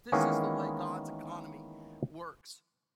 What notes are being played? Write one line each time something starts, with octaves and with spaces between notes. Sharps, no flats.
D#3 E3 G#3 A#3 B3 C#4